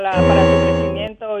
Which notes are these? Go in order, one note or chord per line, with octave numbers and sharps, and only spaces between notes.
E2 C4 C#5